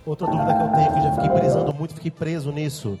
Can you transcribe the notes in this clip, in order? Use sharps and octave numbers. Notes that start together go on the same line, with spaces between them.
A5
A2 A3 D#4 G5
F5
G5
F1 D#2 D#3 A3 G5
C2 A#2 G3 F5
C5
C5
D5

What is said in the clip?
Outra dúvida que eu tenho, que eu já fiquei brisando muito, fiquei preso nisso.